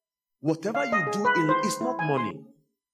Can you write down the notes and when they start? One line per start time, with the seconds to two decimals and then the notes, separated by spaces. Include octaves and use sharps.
0.75 F5
0.92 D#5
1.07 G#4
1.25 B4
1.49 C5
1.81 E4
1.99 G#5
2.17 C6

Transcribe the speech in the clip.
Whatever you do it's not money.